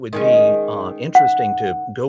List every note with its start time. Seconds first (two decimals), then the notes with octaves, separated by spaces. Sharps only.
0.13 D#3 G#3 C#4
1.15 F#5